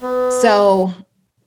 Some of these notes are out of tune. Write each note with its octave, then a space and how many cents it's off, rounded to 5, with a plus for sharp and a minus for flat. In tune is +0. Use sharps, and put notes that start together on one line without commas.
B3 +30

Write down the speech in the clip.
So